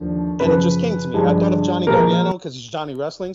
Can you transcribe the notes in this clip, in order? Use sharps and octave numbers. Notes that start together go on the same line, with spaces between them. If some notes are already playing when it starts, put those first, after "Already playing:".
Already playing: D#2 D3 F3
F#2 C#3 F3 B4
G2 D3 F3 G#3
A#2 F3 G#3 A#4